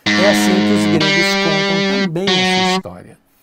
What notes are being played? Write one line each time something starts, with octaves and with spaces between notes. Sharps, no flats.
G#2
G3
F#3